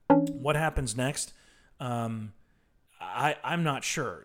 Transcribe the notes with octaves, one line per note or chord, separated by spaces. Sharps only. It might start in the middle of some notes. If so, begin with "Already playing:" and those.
E3 C#4 D4 C#5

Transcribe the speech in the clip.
what happens next? Um, I, I'm not sure.